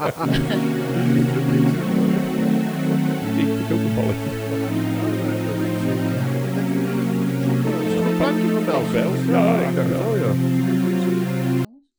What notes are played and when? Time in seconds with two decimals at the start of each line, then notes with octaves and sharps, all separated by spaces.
0.19 C3 D#3 A#3 C#4 F#4
1.68 D#3 F#3 A3 C4 F#4
3.15 A2 A3 C#4 A4
4.63 A2 F3 C4 D#4
6.10 C3 F#3 A#3 C#4
7.58 F3 A3 D#4 A4
9.05 C3 F3 C4
10.53 C3 F#3 C4 F4